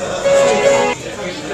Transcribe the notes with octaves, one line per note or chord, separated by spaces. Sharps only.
B3 G#4 C#5
C#5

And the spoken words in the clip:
最たる